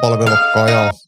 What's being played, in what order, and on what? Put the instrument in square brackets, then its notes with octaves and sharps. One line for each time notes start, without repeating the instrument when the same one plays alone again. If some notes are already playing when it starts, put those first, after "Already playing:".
Already playing: [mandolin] D#5
F5
D#4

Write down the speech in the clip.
polvilukkoa, joo,